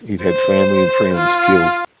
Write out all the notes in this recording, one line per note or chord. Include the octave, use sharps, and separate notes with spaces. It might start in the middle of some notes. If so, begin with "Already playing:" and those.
C5
F4